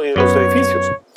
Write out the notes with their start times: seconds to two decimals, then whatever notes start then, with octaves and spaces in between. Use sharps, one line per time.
0.16 F#2 B3 B4 C#5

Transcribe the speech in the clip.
de los edificios,